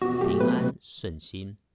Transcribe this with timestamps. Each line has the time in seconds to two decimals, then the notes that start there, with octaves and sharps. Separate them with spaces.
0.01 B2 F#4
0.21 F#3 A3 G4
0.40 B2 B4